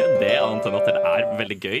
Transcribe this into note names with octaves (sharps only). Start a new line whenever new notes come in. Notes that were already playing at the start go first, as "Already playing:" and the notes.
Already playing: C5
G3
E5
G3
G3
G3
A2